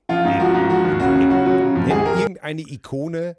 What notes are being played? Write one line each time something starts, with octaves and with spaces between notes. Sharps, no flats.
F3 F4
G#2
F3 F#4
G#2
F3 F#4
D#2
C#3 F#4
C#3
F#3 F#4
F#3
C#3
F2
G#1 G#4
A#4